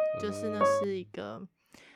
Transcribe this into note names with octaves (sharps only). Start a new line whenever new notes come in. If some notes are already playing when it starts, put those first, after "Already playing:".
Already playing: D#5
C#5